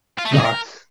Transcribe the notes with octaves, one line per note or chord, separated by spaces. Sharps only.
F4
A3
D#4
G#4
A#4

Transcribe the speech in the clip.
Nice.